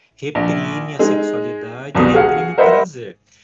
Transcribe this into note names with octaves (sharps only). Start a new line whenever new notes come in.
A#1
G#3 D#4 G#4
F#1 C2 B2 D#6
F#4 G#4 F5 F#5
A#4 C5 D#5 E5 F#5 B5